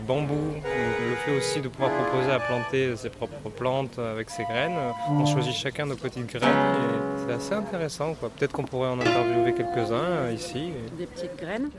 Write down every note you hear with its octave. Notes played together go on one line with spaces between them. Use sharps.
E2 G#2
G#4 A#4 B4 F#5 A#5
B3 D4 E4 F4 G#4
D5 G#5 A5 F#6
F5 B5
D3
C#3 F#3 G#3 B3 C#4
F4 E5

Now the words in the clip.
bambous. Donc le fait aussi de pouvoir proposer à planter ses propres plantes avec ses graines, on choisit chacun nos petites graines et c'est assez intéressant. Peut-être qu'on pourrait en interviewer quelques-uns euh, ici. Des petites graines.